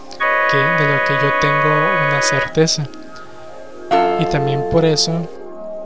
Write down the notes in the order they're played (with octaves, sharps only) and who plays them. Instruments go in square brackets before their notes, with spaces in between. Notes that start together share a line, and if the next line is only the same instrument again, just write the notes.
[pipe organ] B4 C#5 D#5 C#6
[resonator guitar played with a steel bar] F#2 F4 A4 [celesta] F5